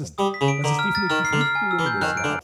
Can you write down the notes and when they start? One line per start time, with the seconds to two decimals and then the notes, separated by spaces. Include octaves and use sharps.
0.18 G3 D#6
0.34 B6
0.41 C#3
0.48 D7
0.64 D3 A#5
0.79 F6
0.95 A6
1.10 D#3 F6
1.25 C7
1.33 D3
1.41 F6
1.55 G#5
1.71 E6
1.79 E3
1.86 G6
2.02 D#3 F#6
2.17 D7
2.24 D3